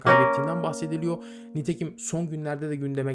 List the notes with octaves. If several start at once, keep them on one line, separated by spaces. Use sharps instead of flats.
A#3 C#4 A#4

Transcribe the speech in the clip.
kaybettiğinden bahsediliyor. Nitekim son günlerde de gündeme